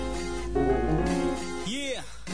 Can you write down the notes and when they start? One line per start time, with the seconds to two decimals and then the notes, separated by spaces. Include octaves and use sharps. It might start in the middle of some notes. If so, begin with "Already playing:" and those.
Already playing: F4
0.55 C#3 F#4
0.65 C3
0.69 G#4
0.76 A#2
0.84 D#3 F4
0.98 F3 C#4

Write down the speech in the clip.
Yeah,